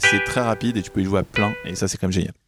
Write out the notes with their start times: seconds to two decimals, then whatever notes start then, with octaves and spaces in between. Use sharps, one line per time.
0.03 G4 B4 G5 G#5
1.36 B4